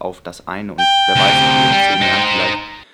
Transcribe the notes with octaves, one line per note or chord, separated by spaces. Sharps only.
G5
D2 C3
G3
D#4 C5